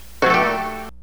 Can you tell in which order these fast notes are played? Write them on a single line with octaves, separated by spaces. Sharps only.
F#4 A3 A4 G4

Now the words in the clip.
Pero